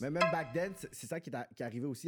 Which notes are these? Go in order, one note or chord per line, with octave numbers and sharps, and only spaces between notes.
E5 C6 G#6 C7 D#7 E7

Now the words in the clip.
Mais même back then, c'est ça qui, qui arrivait aussi.